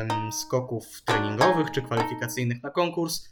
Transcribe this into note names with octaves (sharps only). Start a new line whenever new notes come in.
D#4
F3 F#3 D4
A3 D#4 G#4
D#4 A4